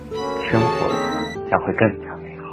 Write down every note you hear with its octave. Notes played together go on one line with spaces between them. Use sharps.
A#3 C#4 F#4 B5
A#3 C#4 F#4 G#4 C#5 A5
A#3 C4 D#4 B6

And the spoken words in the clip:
生活将会更